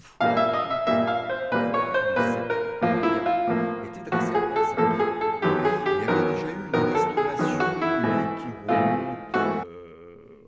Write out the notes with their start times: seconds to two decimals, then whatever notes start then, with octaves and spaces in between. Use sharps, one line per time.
0.20 A#2 G3 A#3 F5
0.37 E5
0.53 D#5
0.70 E5
0.87 A#2 G3 A#3 E5
1.07 F5
1.29 C5
1.52 A#2 G3 A#3 B4
1.74 C#5
1.94 C5
2.16 A#2 G3 A#3 B4
2.50 A#4
2.81 A2 F3 A#3 F4
3.03 E4
3.26 F4
3.47 A2 F3 A#3
4.12 A2 F3 A#3 F#4
4.35 G#4
4.56 A4
4.77 A2 F3 A#3 A4
4.99 G#4
5.21 A4
5.42 F#2 D#3 F#3 B3 G4
5.65 G#4
5.86 G4
6.08 F#2 D#3 F#3 B3 A#4
6.73 F#2 D#3 F#3 B3 A#4
6.95 A4
7.17 G#4
7.39 F#2 D#3 F#3 B3
7.60 F#4
7.81 E4
8.03 G#2 E3 A3
8.68 G#2 E3 A3 F4
9.34 G#2 E3 A3 F#4